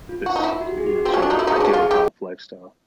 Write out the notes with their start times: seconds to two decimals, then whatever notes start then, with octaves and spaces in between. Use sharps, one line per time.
0.09 F4
0.26 F#4
0.36 D#4
0.44 E4
0.61 F#4
0.69 G4
0.78 G#4
0.86 G4
0.96 F#4
1.05 C4 F4
1.14 C#4
1.18 D4 F#4
1.30 D#4
1.37 E4 A4
1.47 D#4
1.51 C#4 G#4
1.61 D4
1.65 C#4 G4
1.73 F4
1.83 G#4
1.91 G4